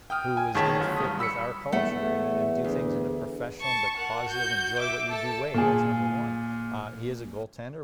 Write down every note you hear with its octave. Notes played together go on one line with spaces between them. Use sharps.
G5 D#6 F6
G#5
A1 D#3 G#4 C#5 A5 B6
G1 F#2
G2 D#6
B5 E6 B6 C#7
E2 A3 F#5
D2
A5 C#6
A#4 F#5
F#4 G6
E5 D6
A4 A5
A#2 G#4